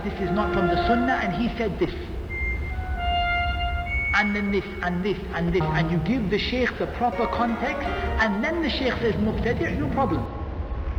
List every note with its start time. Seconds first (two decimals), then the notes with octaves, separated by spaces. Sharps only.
0.16 F4 F5
2.30 C7
2.69 F#5
2.95 F5
3.86 C#7
5.60 D#3
7.12 A#4 C#5
7.34 C#4 E4
7.48 G#4
7.65 D4 C#5
7.85 G4 G#4 F5
8.06 A#4
8.93 F1 B2
9.08 F#2
9.33 D#1 B1 G#3
9.48 G2 D3 F3 G#3
9.65 G2 F3 F#3 C4
9.80 G#2 C#3 A#3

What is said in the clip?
this is not from the Sunnah? And he said this. And then this, and this, and this, and you give the Shaykh the proper context, and then the Shaykh says, Mubtadi', no problem.